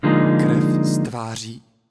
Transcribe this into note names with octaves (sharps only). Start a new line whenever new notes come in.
D3 F3 G#3 A#3 D#4